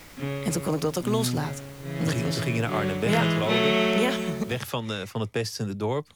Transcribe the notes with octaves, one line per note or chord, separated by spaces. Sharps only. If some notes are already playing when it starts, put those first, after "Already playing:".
C#3
B2
C#3
C#3 E3
D3 F#3
E3 G#3
F#3 A3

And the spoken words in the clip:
En toen kon ik dat ook loslaten. Toen ging, was, toen ging je naar Arnhem, weg Ja. uit Rode, ja, weg van, de, van het pestende dorp.